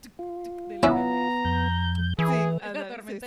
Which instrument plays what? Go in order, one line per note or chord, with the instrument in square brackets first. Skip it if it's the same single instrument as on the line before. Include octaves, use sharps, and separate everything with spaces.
[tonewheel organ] F4
[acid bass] B3 [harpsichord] C#4 E4 [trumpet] A#5
[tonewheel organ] F2 G6
[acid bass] E3 [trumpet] G#4